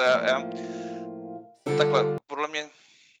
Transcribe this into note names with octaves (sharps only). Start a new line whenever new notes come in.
A2 F3 A#3 F4
D3 G3 D4 F4 A4